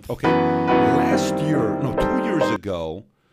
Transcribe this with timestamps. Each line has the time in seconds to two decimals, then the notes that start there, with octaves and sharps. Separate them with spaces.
0.24 F#2 E3 B3 F#4 B4
0.68 F#2 E3 B3 F#4 B4
1.10 D#3 G3 C4 E4
1.54 D#3 G3 C4 E4
1.97 G3 C4 D#4 A4 C5
2.41 D#4 C5